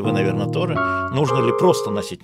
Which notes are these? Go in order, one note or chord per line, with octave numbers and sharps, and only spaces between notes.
A#2 D#3 F4
F#2 F#3 E5 C#6 F6
G#4 A#4 C5 C6 D6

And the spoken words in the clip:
вы, наверное, тоже, нужно ли просто носить